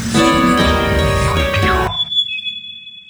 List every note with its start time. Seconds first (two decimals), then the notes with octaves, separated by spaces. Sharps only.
0.14 B3 E4 C#5 D5
0.57 G3 A#4 D#5 G5
0.99 C#5
1.37 G4 C#5
1.62 A3 F#4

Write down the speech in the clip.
Quiéreme contigo.